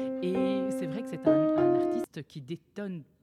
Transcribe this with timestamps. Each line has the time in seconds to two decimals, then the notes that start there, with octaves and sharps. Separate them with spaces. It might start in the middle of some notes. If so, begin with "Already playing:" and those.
Already playing: C4
0.35 C4
1.26 D#4
1.58 F4